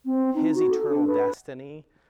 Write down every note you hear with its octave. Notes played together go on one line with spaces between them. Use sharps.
C4
D#4
F#4
A4
D4
B4